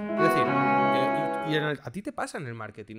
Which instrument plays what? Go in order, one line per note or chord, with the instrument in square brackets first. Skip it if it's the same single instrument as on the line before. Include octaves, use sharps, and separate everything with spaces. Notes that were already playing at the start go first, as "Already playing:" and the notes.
Already playing: [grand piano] G#3
E4
[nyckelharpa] F#4
[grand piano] B3
[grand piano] C#3 [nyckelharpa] C#4
[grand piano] G#3
E4
E4
B4
G#4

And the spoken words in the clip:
Es decir, eh, y, a ti te pasa en el marketing.